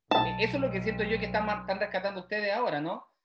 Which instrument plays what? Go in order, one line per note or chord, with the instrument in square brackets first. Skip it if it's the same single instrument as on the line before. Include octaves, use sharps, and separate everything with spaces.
[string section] B1 [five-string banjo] A5